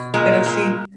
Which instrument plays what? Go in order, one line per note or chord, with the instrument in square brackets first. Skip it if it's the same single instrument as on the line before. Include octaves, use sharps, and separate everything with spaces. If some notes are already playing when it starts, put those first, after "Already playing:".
Already playing: [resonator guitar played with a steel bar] B2
A#2 G#3
A#2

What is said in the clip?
pero sí.